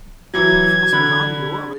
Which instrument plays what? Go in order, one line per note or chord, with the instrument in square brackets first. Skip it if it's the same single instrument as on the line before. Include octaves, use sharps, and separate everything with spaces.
[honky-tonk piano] E3 F#3 [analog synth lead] G#6
[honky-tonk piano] D3 B5 F#6